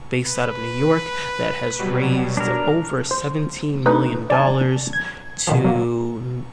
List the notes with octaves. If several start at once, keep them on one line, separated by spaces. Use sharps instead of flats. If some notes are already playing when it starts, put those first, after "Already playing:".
B4
B2 F#3 G3
D4 A#4
C5
D#3 A3 D4 D#4 B4
D5 G#5 A5
G#6
B2 D3 D#3 F3
F#3 A#3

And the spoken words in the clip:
based out of New York that has raised over $17 million to